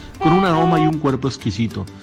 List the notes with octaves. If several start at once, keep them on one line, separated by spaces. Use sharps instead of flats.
G4
F#4